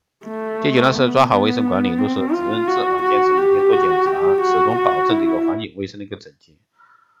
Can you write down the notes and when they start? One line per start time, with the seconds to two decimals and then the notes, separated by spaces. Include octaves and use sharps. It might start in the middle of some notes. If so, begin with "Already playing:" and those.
0.25 A3
0.94 B3
1.29 B3
1.98 C4
2.32 F4
2.68 F#4
3.02 F#4
3.37 G4
3.72 F#4
4.06 G4
4.41 F#4
4.75 F#4
5.10 E4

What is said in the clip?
第九呢是抓好卫生管理，落实责任制啊，坚持每天多检查，始终保证这个环境卫生的一个整洁。